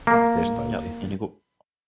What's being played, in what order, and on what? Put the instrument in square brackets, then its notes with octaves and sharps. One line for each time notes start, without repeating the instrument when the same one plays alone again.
[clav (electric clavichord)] A#3